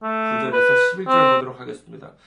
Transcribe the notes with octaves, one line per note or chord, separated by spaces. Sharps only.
A3
B4
C4